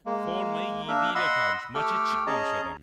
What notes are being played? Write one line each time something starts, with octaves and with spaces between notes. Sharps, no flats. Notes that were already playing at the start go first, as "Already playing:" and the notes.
G#3 A#3
A#3 D4 A#4 E5
D#5 F#5 B5 C6 E6
A3 G4 A4 G5 F6
C#4 G#4 D#5 A5 A#5